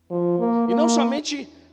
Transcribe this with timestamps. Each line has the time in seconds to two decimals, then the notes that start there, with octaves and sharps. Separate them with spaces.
0.11 F3
0.39 A#3
0.69 A#3